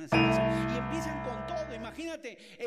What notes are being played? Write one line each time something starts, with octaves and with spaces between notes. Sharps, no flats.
C2 A3 E4 D7 D#7 F7